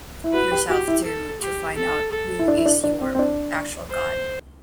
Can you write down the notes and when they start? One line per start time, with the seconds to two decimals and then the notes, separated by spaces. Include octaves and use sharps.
0.24 E4
0.33 F#4 B4
0.51 G4
0.69 F#4 G4
0.88 E4
1.04 A4
1.41 G4
1.76 A4
2.12 A4
2.39 E4
2.48 D4
2.57 E4
2.66 D4
2.84 D4
3.01 C4
3.15 C4
3.19 D4
3.90 C5